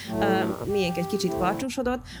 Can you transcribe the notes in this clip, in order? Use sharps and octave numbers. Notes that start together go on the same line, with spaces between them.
A2 F#3 A3 G4
A4
G4
G4
D3 A3 C4 E4